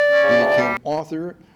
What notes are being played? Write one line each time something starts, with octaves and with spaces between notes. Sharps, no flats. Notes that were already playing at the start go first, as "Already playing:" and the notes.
Already playing: D5
C#4
C#3
D2
G3